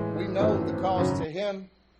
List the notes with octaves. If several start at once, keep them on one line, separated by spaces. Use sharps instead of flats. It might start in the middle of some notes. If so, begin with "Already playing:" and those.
Already playing: A2 E3 G#3
G#1 F#2 E3 A3 C4
G#1 F#2 C#3 F#3 C#4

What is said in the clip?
We know the cost to him,